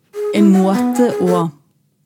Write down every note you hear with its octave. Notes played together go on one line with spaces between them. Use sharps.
G#4
E4
F#5
B3
G#5
G#4
A4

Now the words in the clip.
en måte å